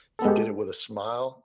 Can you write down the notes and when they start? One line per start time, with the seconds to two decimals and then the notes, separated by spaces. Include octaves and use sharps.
0.19 A4
0.22 B3
0.25 G#3
0.28 G4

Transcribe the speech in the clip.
You did it with a smile.